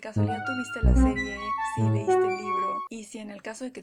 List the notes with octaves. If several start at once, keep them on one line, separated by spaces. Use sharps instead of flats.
G#2
F#5
F6
B1
C4
B6
C#6
A5
A2
F#4
D7
C#6